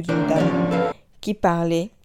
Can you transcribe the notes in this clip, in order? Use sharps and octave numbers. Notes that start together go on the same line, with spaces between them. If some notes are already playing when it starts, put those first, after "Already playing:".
D2 D4 A#4 C5 D5
F3 C#4 D5
A4 B4 F5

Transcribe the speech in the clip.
d'une dame qui parlait.